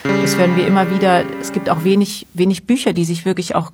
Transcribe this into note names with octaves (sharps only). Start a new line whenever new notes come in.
C#3 G3